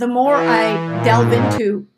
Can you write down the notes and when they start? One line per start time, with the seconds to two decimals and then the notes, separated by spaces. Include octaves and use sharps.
0.24 E3
0.86 A#2
1.18 G#2